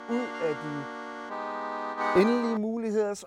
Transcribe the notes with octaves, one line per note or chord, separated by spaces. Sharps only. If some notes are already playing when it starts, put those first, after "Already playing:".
Already playing: A#3 D4 F#4
F5
F5
G#3 B3 D#4 G4
F#5
G5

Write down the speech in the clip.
ud af de endelige muligheders